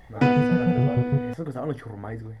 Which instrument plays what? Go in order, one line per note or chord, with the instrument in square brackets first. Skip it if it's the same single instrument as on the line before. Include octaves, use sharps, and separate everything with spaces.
[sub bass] C#3 [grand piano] B3 B4
[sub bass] D3
F3
F3
B2
C#3
B2
C#3